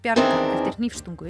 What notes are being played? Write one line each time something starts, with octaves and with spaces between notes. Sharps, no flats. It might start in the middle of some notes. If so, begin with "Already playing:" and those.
D#3 E3 C4 D4 G#4 A#4